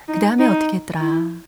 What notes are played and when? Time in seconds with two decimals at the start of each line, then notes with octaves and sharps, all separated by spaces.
0.08 D#4
0.39 D#4
1.00 E4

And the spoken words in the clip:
그 다음에 어떻게 했더라?